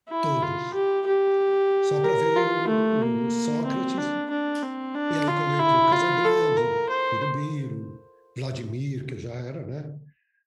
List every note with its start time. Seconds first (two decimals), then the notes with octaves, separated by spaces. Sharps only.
0.09 E4
0.42 F4
0.74 G4
1.06 G4
2.04 A#4
2.36 F4
2.68 A3
3.01 A#3
3.65 C4
3.98 D4
4.30 D4
4.63 C4
4.95 D4
5.27 F4
5.59 E4
5.92 F4
6.24 A4
6.56 A#4
6.89 C5